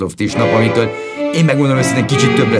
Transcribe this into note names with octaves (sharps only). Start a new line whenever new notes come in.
C#4 D4 F4 G4 G#4 B4
A4
D4
F3 C#4 E4
F#3 A#3 G4 G#4